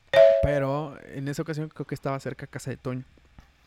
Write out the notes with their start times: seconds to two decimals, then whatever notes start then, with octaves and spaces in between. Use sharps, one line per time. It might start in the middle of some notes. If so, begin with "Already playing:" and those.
0.13 C#5 E5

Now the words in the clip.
pero en esa ocasión creo que estaba cerca Casa de Toño.